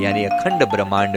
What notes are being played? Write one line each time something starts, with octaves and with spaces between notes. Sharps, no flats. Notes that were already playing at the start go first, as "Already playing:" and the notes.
Already playing: F3 A#3 D4
F5
F5
G5
A5
F5